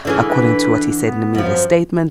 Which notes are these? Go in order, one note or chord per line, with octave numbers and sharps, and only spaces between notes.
D3 E3 C#4 G#4
B4
B3
F#2 F3